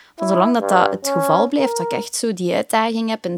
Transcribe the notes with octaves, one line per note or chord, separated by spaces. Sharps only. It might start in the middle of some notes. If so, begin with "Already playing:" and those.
E4
G2
C#4
A#4